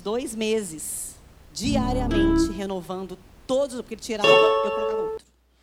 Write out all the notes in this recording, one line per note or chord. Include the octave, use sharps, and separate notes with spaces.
D1 C#4
E4
A4 C#5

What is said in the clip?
dois meses, diariamente renovando todos, porque ele tirava, eu colocava outro.